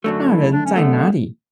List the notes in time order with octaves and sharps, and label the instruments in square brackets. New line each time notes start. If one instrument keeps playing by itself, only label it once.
[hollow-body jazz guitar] F#2 D3 A3 [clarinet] F#4
[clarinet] E4
D4
C#4
[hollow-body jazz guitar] F#2 D3 A3 [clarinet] B3